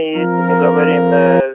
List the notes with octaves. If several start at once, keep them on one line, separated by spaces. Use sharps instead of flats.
F3 C4 F4 A#4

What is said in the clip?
И если мы говорим э,